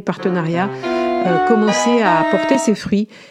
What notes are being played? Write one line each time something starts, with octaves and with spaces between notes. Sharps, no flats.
D3 F3 F#3
C3
B3 E4 F4
D3 F#4 F#5
B3 A#4 D#5 G#5 B5
D#4 E5 A#5